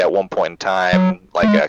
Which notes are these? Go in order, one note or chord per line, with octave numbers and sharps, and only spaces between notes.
F#3
A3
G#3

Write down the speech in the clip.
at one point in time like a